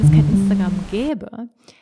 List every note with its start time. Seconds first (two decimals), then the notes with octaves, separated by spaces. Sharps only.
0.03 D3
0.13 D#3
0.23 D3
0.33 G3